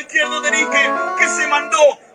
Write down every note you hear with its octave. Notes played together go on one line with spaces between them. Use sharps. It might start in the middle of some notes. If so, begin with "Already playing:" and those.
B3 F#4 B4
A3 A4
B4
A3 C#4 C#5
C#4 C#5
F4 F#4 F5
F#4 F#5
A3 F4 F5
F4